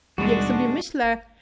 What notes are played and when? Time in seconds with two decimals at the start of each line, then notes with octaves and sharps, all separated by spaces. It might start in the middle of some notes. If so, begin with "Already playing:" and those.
0.18 D#2 B2 G3 G#3 D4 F#4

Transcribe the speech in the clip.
I jak sobie myślę,